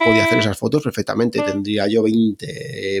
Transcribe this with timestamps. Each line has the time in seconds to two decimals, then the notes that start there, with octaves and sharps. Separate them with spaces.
0.01 E4
1.38 D4